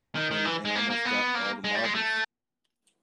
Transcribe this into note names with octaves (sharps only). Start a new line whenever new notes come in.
D#3
D#3
E3
G#3
A#3
A#3
B3
A#3
G#3
G3
G#3
A3